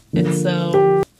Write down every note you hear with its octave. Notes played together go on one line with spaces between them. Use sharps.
D3 F3 A#3
G4